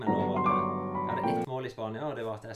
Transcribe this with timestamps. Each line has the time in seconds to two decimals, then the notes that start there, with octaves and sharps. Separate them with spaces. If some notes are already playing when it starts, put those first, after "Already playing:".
0.07 G2 D3 F#3 B3 D4 A#5
0.36 C6
0.46 D6
0.51 C#6
0.95 B5
1.09 A#5
1.23 A#2 F3 A3 C4 G5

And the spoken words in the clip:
Men nå var det Jeg hadde ett mål i Spania, og det var at jeg